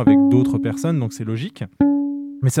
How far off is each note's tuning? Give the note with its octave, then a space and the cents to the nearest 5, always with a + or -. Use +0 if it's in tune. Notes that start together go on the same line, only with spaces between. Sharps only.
C#4 -5
C#4 +40